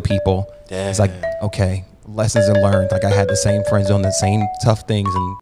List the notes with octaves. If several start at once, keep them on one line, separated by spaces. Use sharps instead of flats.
D5
E5
D5
D5
C#5
C#5
B4
C#5
D5
D5
D5
E5
F#5
F#5
C#6
B5